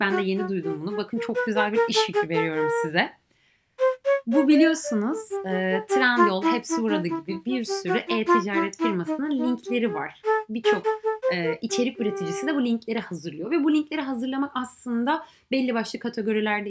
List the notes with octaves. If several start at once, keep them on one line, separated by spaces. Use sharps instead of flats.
F#4
F#4
G4
G#4
A#4
B4
B4
A#4
A4
G#4
A4
A#4
C5
C#5
C#5
D5
D#5
D5
A4
G4
G#4
A4
G4
F4
E4
E4
D#4
E4
E4
F#4
G4
F#4
F4
F4
E4
E4
D#4
D#4
D#4
E4
G4
G#4
A4
G#4
A4
A4
C5
A#4
G4
G4